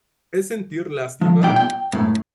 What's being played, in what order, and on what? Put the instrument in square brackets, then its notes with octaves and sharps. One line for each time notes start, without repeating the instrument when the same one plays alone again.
[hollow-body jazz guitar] F3
B1 A#2 G5
G5
F#2 A2